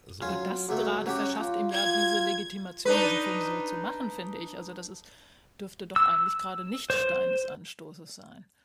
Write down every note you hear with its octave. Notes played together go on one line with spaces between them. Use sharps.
F#3 C#4 F4
C#2 F#3 A3 F#4
F#3 C#4 F#4 G4
F4
F4 G#6
D4 D#4 B4
E6
C5